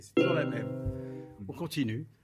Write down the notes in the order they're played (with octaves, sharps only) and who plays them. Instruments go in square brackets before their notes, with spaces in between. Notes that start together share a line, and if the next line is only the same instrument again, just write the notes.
[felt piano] C3 D#3 [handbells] B4 C5